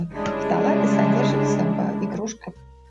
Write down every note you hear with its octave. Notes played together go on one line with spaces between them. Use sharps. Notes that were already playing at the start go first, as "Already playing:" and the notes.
C#3 G3 G#3 D4 E4